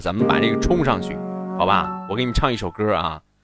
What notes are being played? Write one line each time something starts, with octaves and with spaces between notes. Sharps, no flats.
C#3 G#3 A#3 G4
F#3
A5 E6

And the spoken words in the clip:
咱们把这个冲上去，好吧？我给你们唱一首歌啊，